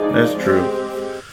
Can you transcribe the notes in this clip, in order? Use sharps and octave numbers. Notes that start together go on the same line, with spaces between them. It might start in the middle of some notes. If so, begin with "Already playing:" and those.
Already playing: F3 G#3 D#4 G#4 D5
G#3 C4 G4